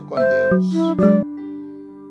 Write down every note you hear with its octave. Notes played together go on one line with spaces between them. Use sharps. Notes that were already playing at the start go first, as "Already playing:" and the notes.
C5 E5
F#3
E4
F#3 G#3 D5